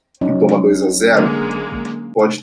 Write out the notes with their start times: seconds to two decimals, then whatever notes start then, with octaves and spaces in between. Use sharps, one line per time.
0.21 F#3 C#4 D#4
1.16 D3 G#3 A#3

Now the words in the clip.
que toma 2 a 0 pode